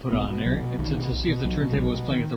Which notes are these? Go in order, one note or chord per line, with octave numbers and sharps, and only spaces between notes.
B1 B3
B2
B1 F#3
B2
B1 D#3
B2
B1
B2
B1 F#3
B2
G#3
B1 F#3
B2
D#3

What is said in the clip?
put on there to, to see if the turntable was playing at the